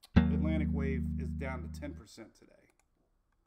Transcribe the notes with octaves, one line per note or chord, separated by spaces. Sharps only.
D#2 F#3 A#3